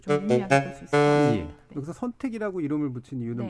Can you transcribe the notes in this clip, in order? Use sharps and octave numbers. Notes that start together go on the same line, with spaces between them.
D3
B2
C#3
D3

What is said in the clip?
좀 유의미하게 볼 수 있을 것 예. 같습니다. 여기서 선택이라고 이름을 붙인 이유는 네.